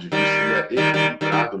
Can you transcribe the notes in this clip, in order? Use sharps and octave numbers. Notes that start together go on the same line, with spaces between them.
D#3 G3
D#3 G3
D#3 G3
D#3 G3
D#3 G3